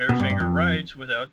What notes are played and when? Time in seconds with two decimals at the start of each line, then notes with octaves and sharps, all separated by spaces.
0.09 B2
0.20 G2
0.30 G2
0.40 F2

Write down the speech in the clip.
air finger rights without